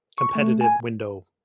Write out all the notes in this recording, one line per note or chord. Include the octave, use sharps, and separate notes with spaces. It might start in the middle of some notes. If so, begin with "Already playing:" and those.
C#6
A3
G#5